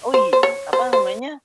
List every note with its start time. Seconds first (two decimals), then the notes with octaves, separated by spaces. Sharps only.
0.14 C5
0.33 C5
0.43 C#5
0.73 C5
0.93 C5